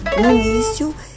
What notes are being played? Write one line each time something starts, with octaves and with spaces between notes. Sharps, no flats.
E4
C#5
G#4
F4
A4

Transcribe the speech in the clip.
No início,